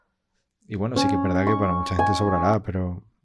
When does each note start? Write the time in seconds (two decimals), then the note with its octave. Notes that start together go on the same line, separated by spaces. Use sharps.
0.96 C#4
1.47 C#6
1.99 G#5